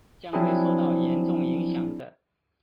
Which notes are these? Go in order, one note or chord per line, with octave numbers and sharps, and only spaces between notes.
F3 F#3 C4 D4 E4 G#4